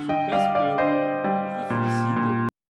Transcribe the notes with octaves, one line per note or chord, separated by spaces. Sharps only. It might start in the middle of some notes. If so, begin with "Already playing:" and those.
Already playing: D3
D#5 G5
G3 D5 F5
D5 F5
D3 C5 D#5
G3
A#2
A#2